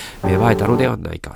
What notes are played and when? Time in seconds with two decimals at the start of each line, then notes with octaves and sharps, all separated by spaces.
0.24 F#2 D3 G3 G4
0.39 A4
0.48 G4
0.66 G4
0.72 D3 A4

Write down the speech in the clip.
芽生えたのではないか。